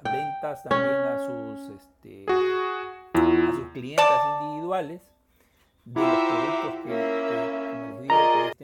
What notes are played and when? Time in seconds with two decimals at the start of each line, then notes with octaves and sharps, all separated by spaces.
0.05 G5
0.71 C#4
2.28 F#4 G#4
3.15 E2 E4 F4
3.98 D5 A5
5.96 E4 F4 G4 C5 E5 F#5 A#5 D6
6.88 A#3 C#4 E5
8.10 F4 G#4 A#4 D5 D#5 A#5